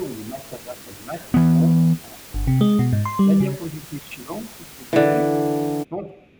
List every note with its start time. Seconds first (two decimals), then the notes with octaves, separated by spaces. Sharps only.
1.34 E3 B3
2.34 G1
2.47 C3
2.61 G#3
2.79 B2
2.93 G#2
3.05 C6
3.19 G3
3.40 C#3
4.93 D3 E3